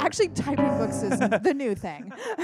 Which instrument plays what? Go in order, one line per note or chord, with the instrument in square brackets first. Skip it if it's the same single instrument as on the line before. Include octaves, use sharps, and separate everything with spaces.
[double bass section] G1 G#2 C3
[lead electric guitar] C2 [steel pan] C#4 D5 B5